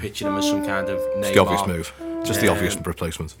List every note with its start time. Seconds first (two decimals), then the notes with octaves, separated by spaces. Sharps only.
0.23 D4
0.65 C5
2.00 E4